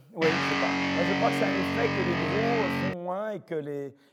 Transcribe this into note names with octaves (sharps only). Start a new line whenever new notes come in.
F#2 C#3